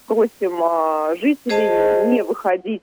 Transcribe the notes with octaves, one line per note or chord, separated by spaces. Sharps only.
G#4 C5 D#5 A5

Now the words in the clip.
просим жителей не выходить